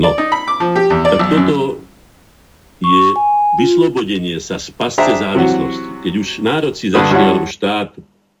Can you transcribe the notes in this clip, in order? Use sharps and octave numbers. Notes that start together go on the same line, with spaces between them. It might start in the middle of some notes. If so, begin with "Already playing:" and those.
D5
D#4
B5
D6
F3
G4
E2
D5
B1
F#2
C#6
G#5
F4
D4 G#4 C5 E5 G5 A#5
C3 E3 F#3 F#4
G2 D3 B4 D#6
G2 G3 C#4 E4 F#4 F#5